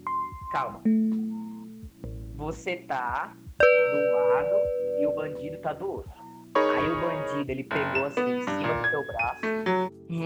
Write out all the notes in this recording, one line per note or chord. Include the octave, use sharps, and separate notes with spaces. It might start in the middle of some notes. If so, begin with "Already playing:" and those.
C6
A3
A1
B4 D5
D#4 G#4 A#4 C#5 B5 C#6
F#1
E7
B3
G2
A#2
G#6
D#7
A3
F#3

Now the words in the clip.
Calma. Você tá de um lado e o bandido tá do outro. Aí o bandido ele pegou assim em cima do teu braço, Uhum.